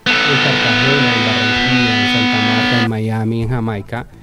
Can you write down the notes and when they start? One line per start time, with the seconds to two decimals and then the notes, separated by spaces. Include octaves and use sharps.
0.07 B3 A4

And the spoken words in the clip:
en Cartagena, en Barranquilla, en Santa Marta, en Miami, en Jamaica,